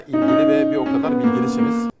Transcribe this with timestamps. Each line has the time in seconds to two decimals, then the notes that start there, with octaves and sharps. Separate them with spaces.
0.13 D#4
0.22 C#4
0.28 D#4
0.86 C#4
1.04 B3
1.24 A#3
1.59 A#3